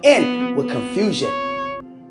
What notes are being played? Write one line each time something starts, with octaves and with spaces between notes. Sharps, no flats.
B3
B3
C#5